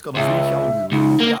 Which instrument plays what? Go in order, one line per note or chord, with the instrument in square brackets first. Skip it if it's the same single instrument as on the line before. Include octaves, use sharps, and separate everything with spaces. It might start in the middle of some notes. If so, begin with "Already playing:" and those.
[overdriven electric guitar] C#2 [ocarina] E5
[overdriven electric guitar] C#2 [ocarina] D#4
[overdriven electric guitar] A#3